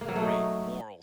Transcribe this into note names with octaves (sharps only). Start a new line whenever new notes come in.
A#3
F#3
A3
D#4